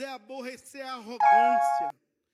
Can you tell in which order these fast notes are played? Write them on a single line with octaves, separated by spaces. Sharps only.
G#5 F5 C#6